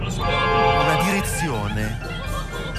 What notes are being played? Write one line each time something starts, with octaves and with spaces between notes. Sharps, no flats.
A4 C5 F5 G#5 D6